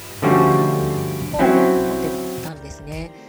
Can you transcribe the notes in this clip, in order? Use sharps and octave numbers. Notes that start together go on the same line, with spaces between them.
D3 F3 G3 A3 C#4 F#4
F#3 C4 C#4 E4